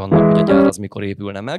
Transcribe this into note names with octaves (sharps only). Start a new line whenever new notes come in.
E3 G#3 E4
G3 C#4